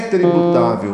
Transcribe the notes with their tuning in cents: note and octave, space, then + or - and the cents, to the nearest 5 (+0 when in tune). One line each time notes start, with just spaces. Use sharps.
F3 -20